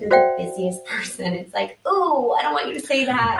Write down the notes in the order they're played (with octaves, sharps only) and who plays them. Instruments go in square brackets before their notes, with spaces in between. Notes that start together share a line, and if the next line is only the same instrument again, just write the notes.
[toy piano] F#4 C5 D5 E5 F#5 G5